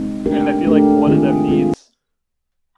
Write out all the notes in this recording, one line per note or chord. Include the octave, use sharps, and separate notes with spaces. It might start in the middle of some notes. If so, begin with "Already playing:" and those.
Already playing: G#3 C4 D#4
A3 D4 G4 A#4
A3 D4 G4 A#4
D#3 G#3 C4 F4 G#4
D#3 G#3 C4 F4 G#4